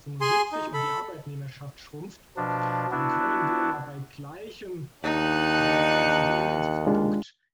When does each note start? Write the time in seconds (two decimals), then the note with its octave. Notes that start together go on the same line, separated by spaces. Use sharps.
0.21 G#4 G#5 C6
0.53 D#4
0.74 A4 B5
2.37 B2 F3 D4
2.91 B3 D4 E4 F#4
5.04 D#2 D4 D#4 F#6 C#7
6.87 G#3 D4 F4